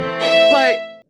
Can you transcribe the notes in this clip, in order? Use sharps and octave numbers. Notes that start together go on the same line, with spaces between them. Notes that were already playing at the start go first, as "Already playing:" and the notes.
Already playing: E3 A3 C4
E5